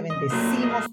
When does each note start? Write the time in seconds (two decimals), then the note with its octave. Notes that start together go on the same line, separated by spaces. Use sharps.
0.10 D#5
0.30 A#1 A#2 F#3 A3
0.63 D#5
0.71 F5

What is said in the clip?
bendecimos,